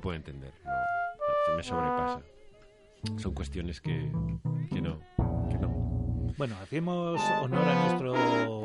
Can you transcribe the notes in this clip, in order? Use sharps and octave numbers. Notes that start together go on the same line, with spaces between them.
F5
D5
B3
G#2 A3
C#2
B2 D#3
C2 A2 E3
B2 D#3 B3
D3 G3 B3 C4
A#1 E2 A2 C#3
G1 G#3 A5
F3 B3
C4 D4 E4 G4 G#4 A#4